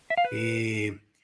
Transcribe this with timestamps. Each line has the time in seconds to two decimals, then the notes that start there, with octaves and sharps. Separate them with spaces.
0.10 E5
0.17 F5
0.25 B4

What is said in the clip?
Eh,